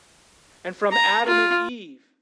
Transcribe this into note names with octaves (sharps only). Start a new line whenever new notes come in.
A#5
F4